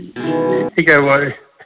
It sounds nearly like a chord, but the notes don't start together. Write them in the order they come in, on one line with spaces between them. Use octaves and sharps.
B2 G#3 E3 D#3